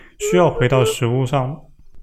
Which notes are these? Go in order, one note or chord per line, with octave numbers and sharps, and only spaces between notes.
G#4
A4
A#4
G#4
A4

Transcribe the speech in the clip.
需要回到实物上。